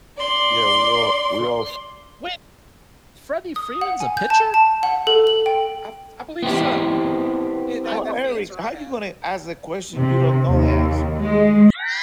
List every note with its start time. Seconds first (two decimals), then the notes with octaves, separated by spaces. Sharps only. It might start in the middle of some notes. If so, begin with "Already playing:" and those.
0.17 D5 C6
3.56 D#6
3.81 F#5
4.00 G#5
4.17 G6
4.30 A5
4.54 A5
4.83 F#5
5.07 A4
5.27 F#7
5.46 G5
6.43 B3 C4 E4 G4
9.97 C3
10.48 D#2
11.19 G#3